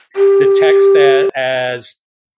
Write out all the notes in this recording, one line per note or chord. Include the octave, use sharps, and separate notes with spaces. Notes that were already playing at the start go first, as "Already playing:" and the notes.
G4